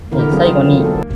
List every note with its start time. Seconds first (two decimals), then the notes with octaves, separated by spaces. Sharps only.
0.12 D3 E3 B3 E4 A#4
0.31 F#3 G3 B3 C4 F4 G#4
0.52 D3
0.84 B3 A4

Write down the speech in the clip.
えー、最後に、